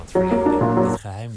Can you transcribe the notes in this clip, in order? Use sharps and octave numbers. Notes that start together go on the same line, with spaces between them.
F#3
A#3
D4
A#2
F#3